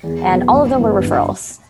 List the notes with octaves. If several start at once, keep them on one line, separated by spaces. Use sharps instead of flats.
E2
B2 F#3 B3
G1
G2 E3 B3 E4
G1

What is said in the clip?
and all of them were referrals.